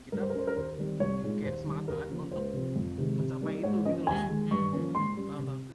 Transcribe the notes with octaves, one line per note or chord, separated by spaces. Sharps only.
G2 A#4
C5
A#4
G3 C#4 C5
A#4
D#2 C5
D#3 G3 C4
C2 C#5
A#2 G#3 D#4
D#2 C5
D#3 G3
D#2 A#4
C#3 F3 A#3
C#2 C5
C3 F3 C4
F2
C3 D#3 G#3
C3
G3 A#3 D#4
G#2 C#5
F3 A#3 C#4 D#5
D#2 G#5
D#3 G#3
G2 C#6
F3 A#3 C#4
G#2 C6
G3 C#4
C3